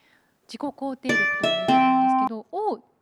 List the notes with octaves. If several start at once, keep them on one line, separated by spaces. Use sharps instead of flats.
D5
E5
C4